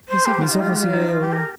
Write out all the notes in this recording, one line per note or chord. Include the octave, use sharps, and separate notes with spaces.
C5
G4
F4
D#4
F4
G4
F4
D#4
F4
G4
A#4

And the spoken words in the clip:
Mis ojos, Mis ojos sí veo.